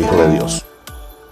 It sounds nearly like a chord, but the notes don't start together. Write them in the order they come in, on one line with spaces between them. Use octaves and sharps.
A3 B3 D#4 E3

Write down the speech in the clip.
Hijo de Dios.